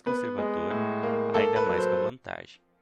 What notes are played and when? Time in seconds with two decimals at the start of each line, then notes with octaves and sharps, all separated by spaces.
0.06 B3 B4
0.38 G#3
0.71 A2
1.03 A#3
1.34 A#3 A4
1.56 B4
1.66 F#3
1.78 C5